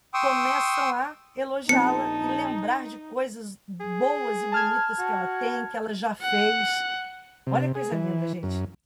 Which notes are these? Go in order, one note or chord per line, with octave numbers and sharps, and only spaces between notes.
G5 C6 C#6 D#6 E6
A#1 B3 C4 D#4 A5 C#7
G#4
A5 F6 G#6
F#4
F#5
C3
G#4
E3
F#2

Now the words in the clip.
começam a elogiá-la e lembrar de coisas boas e bonitas que ela tem, que ela já fez, Olha que coisa linda, gente.